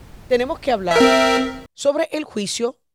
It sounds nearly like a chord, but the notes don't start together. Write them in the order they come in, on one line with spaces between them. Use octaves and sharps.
E5 A#4 C4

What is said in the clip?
tenemos que hablar sobre el juicio